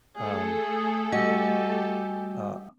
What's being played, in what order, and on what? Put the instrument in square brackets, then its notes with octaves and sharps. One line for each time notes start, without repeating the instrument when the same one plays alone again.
[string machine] A3 A4 [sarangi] G#4
[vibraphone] G3 G#5 E6 [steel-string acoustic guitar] F#4 D#5 [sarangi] G4